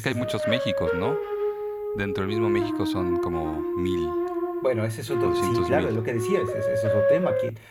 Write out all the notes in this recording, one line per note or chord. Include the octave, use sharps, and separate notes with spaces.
D#5
D#5
C#5
A#4
G#4
G#4
G#4
F#4
F4
D#4
F4
F4
D#4
F4
F4
G#4
F#4
F#4
D#5
C#5
D#5
C#5
C#5
C5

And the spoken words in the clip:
que hay muchos Méxicos, ¿no? Dentro del mismo México son como mil. Bueno, ese es otro, sí, claro, es lo que decía, ese, ese es otro tema, aquí,